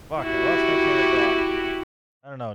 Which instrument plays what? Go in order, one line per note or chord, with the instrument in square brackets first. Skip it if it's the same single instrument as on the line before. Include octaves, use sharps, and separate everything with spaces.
[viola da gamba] E4 F#4 G4